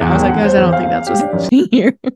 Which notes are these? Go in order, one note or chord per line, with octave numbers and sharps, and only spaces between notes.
E2
D#2
F#5
C5
E2
F5
G4
D4
F#2